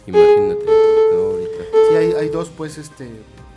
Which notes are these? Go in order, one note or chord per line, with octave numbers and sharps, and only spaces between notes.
G#4
A4
A4